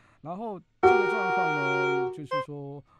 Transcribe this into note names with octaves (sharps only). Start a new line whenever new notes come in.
F#4 G4 A#4
C5